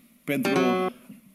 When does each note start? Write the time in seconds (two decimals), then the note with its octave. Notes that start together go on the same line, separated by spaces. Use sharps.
0.45 G3
0.56 F#3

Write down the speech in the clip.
pentru